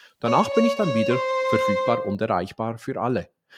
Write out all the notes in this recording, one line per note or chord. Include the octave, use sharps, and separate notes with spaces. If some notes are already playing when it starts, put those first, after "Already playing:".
C#5
C#5
C#5
C5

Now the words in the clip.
Danach bin ich dann wieder verfügbar und erreichbar für alle.